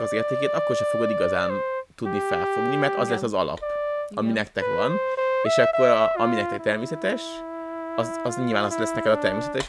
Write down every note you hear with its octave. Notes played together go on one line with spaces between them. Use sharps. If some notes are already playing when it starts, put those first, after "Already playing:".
Already playing: D5
C5
G4
D5
B4
C5
C5
E5
E5
F4
E4
F4
E4
D4